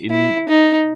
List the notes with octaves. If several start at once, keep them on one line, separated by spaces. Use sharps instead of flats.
E4
D#4